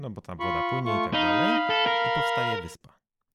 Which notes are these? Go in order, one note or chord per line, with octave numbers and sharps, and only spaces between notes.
F4 B5 C#6
A3 F4 C#6
D#4 F5 B5
A4
A#4